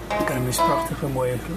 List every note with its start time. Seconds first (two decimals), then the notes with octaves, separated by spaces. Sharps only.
0.10 G#3
0.58 E4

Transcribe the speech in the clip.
Kan 'n mens pragtige mooi